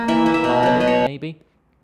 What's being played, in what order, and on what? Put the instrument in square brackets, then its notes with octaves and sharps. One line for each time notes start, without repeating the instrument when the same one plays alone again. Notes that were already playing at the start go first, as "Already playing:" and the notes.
Already playing: [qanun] A#3
E3 E5
A#3
E5
B2
F#3 B3
B2 D#5
C#5